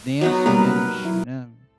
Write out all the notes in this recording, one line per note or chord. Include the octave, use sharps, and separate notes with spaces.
F#3 B3 D#4
B2 G3 A#3 A#4 B4
F#3 E4